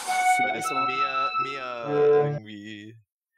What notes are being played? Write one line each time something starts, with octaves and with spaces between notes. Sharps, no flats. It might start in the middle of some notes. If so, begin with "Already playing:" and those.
F#5
E6
D3